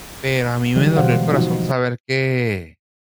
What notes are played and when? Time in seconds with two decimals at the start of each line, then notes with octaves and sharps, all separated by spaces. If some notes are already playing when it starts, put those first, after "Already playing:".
0.76 D3 E3 F#3 G3
0.97 B2 E3 C5 F5 F#5
1.12 G#3
1.32 F3 D#4 F4 F#4 D#5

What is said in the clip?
pero a mí me dolió el corazón saber que